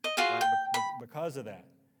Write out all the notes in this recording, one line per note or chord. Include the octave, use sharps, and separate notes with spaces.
D#5
F4 F#4 G#4 F5
G5
B5